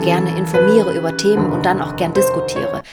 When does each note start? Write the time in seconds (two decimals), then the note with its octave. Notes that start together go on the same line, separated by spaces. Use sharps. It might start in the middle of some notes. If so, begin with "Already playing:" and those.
Already playing: D#2 C#3 E3 G3 A4
0.54 B4
1.35 F1 D#2 D3
2.15 C5
2.56 C#5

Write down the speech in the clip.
gerne informiere über Themen und dann auch gern diskutiere.